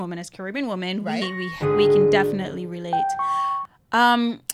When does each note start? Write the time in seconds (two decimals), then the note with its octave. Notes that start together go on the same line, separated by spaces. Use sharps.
1.21 C#6 A#6
1.60 G#1 D3 G#4 D#6
2.93 G5
3.19 C#6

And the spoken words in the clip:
woman, as Caribbean woman, we, Right. we we can definitely relate. Um,